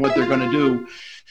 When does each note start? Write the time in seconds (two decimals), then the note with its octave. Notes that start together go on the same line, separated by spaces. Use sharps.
0.04 G#4
0.10 E5
0.16 E4
0.22 F4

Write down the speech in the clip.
what they're going to do.